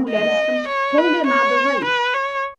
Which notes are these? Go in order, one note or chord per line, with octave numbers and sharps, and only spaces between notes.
D#5
C#5
B4
C#5
B4
C#5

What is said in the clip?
mulheres, estamos condenadas a isso.